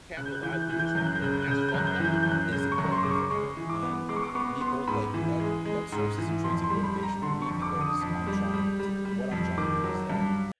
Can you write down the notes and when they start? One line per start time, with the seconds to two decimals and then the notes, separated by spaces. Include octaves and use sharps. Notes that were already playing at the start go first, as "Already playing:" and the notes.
0.17 C#3 F#6
0.26 G6
0.35 F#6
0.43 E3 G6
0.53 F#6
0.62 G6
0.69 E3 F#6
0.79 G6
0.88 F#6
0.95 F#2 G6
1.06 F#6
1.16 G6
1.21 C#3 F#6
1.34 G6
1.42 F#6
1.48 C#3 G6
1.60 F#6
1.69 G6
1.74 F#2 F#6
1.87 G6
1.96 F#6
2.00 E3
2.05 G6
2.14 F#6
2.23 F#2 G6
2.32 F#6
2.52 C#3 G6
2.72 C#6
2.78 F#2
2.86 C#6
2.92 C6
3.03 C#3 D6
3.11 C#6
3.30 G#3 C#6
3.57 E3
3.69 D6
3.83 B3
4.09 G#3 D6
4.16 C#6
4.23 D6
4.35 B3 C#6
4.61 B3 C6
4.87 G#2 B5
5.14 E3
5.40 G#3
5.65 G#3
5.92 G#2
6.18 E3
6.44 F2 C6
6.64 C6
6.70 G3
6.83 B5
6.96 G3
7.03 A#5
7.22 D3 C6
7.42 C#6
7.48 F2
7.62 D6
7.75 D3
7.81 D#6
8.01 F2
8.27 G3
8.54 G3
8.79 G3
9.05 G3
9.31 F2
9.58 D#3 D6
9.84 F#3
10.10 G2